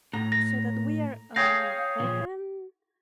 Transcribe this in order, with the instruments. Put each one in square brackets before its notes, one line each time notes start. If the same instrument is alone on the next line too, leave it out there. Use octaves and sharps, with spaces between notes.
[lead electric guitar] A2 [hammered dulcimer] A#5
[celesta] A#6
[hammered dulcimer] G#4 C#5 G5 [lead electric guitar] F5 [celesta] A#6
[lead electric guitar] A#2 F3